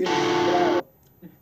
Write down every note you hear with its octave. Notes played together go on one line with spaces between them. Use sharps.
D#4 F4 F#4 A4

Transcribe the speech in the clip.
Ser lo infiltrado.